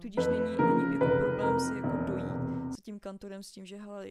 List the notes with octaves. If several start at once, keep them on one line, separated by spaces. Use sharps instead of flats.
F2 B4
C#3 F3 A#4
F1 B4
F2 C3 A#4
E1
E2 C3